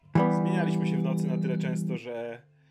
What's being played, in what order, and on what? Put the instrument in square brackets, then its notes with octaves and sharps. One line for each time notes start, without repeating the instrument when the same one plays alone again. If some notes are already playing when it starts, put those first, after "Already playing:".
[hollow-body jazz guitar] E3 G3 B3